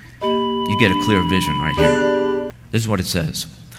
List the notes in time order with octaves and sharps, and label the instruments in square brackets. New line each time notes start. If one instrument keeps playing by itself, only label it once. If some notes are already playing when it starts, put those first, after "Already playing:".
[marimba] A#3 G4 D#5 [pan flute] B5
[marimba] D4
[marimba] B3 G#4 D5 [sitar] D4 G4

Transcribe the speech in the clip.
You get a clear vision right here. This is what it says.